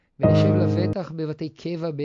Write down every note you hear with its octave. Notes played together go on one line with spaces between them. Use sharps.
G#2 D#3 D#5